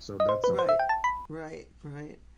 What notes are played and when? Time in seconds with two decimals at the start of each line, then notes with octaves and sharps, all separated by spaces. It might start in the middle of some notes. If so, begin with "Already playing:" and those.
0.20 D#5
0.29 C5
0.44 B4
0.59 C5
0.69 E5
0.79 G5
0.89 A5
1.04 B5